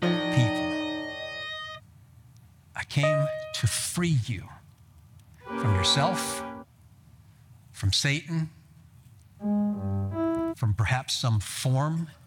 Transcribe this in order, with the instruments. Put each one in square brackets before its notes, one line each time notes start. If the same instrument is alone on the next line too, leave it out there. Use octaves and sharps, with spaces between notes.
[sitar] A2 D5 [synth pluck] F3 [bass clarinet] D#4 [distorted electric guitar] D#5
[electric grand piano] D#5
[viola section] A#3 C#4 G4 B4
[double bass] G#3
G2
E4